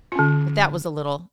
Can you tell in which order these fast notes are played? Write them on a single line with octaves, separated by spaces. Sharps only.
F4 C#4 D3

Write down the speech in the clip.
but that was a little.